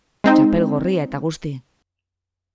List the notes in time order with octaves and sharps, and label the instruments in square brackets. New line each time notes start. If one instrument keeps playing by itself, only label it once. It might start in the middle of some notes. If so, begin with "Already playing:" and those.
[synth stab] G#3 C4 D#4